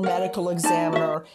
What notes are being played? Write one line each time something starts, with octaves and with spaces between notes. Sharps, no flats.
A#4 F#5
D#4 D5 A5
F#4 E5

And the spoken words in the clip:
medical examiner